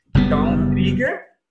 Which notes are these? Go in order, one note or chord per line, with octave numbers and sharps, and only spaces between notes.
F#1 C#3 G3 B3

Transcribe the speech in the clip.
Então, é um trigger,